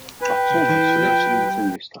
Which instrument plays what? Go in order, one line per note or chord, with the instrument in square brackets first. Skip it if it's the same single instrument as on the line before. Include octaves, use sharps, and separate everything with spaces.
[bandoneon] B4 [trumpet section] G5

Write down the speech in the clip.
あ、そうなんです。それは知りませんでした。